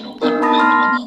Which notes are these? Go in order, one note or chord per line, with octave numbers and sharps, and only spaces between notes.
B3 D4 D#4 A#4
A5 B5 D#6 A#6
C6 F6 A#6